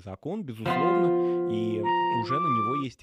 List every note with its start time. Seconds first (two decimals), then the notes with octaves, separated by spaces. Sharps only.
0.65 F3 B3 F4
1.84 A#5
2.29 D6